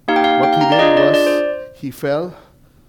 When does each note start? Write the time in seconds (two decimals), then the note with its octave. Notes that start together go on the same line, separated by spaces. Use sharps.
0.08 A#3 D#4 G4 F5
0.16 G5
0.24 F5
0.43 G5
0.53 F5
0.61 A#5
0.72 D5
0.79 D4 F4 G#4 D#5
0.97 D5
1.14 D5
1.27 C5